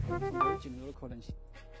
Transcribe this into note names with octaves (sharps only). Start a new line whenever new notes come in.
F4
G4
F4
D6
G4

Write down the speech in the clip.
从这儿进入的可能性。